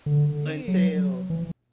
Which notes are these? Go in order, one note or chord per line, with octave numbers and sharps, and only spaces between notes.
D3
F#3
E3